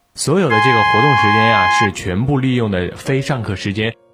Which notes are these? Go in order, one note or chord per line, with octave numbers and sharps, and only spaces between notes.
G#5 C6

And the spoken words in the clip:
所有的这个活动时间呀，是全部利用的非上课时间。